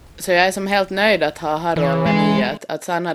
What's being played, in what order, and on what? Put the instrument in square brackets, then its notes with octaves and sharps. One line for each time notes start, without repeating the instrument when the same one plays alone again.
[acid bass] E3
[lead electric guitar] G#3